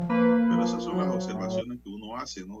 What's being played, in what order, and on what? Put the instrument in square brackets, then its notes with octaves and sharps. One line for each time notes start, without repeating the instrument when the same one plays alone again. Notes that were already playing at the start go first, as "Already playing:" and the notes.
Already playing: [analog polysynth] F3
A#3 B4
F3
F#3
A2